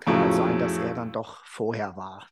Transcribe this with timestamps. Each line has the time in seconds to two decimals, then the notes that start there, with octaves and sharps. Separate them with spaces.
0.07 F2 A2 C#3 F#3